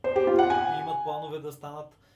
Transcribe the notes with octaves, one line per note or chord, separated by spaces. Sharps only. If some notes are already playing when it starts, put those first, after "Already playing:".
C5
G4
F4
F#5
G#5